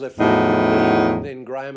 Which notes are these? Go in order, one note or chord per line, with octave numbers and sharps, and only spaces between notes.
E2 A2 F3 F#3 D#4